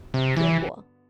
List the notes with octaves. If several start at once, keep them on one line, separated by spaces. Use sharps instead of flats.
C3
E3